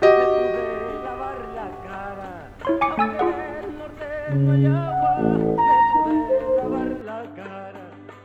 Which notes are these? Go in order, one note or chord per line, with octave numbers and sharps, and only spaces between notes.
F#4 G4 D#5
E4 C#5 C6
G#5 D6 C#7
A3 G#5 E6 A6
F4 G#4 F#5
C#3
F#5
A1
A#5
D#4
C5
B1